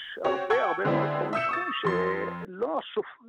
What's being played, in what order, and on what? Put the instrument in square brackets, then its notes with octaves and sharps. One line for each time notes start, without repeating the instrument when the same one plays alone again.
[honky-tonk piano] C4 F#4 G4 C#5
F#5 G5 A5 C#6 E6 G#6
D3 G#3 B3 C4 D4 E4
E5 D#6 E6 G6 C#7 E7
C#6 D#6 A6
F2 C6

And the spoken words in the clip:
הרבה הרבה מאוד חורים שחורים שלא שופ...